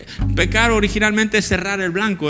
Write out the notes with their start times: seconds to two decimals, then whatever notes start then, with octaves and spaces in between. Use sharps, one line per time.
0.19 G1 C#4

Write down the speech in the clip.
Pecar originalmente es cerrar el blanco.